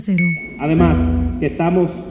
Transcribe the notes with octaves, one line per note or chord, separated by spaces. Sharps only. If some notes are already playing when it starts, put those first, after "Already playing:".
C#7
A#1 E2 B3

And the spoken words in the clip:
Cero. Además, que estamos